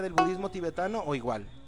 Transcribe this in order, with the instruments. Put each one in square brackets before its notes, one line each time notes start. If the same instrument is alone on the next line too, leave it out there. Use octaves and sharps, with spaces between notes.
[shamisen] F#4